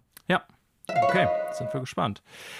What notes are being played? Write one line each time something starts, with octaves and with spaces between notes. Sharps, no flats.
E5
F5
C#5
B4
D#5